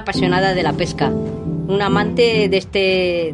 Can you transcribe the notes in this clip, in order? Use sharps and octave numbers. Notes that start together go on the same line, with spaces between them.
E2 D3 G3 C4
E2 D3 G3
E2 D3 G3 A3
E2 D3 G3
F2 C3 F3 B3
F2 C3 F3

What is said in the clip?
apasionada de la pesca, un amante de este,